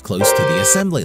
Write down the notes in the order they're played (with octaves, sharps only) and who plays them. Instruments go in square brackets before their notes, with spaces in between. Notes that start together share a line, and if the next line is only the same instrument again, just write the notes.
[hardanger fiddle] G4 [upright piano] A#4 C5